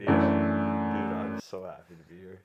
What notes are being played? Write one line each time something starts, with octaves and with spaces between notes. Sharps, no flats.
F#2 E3 A3 D4